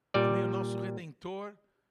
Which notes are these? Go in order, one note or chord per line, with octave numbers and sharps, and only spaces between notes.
A#2 G3 D5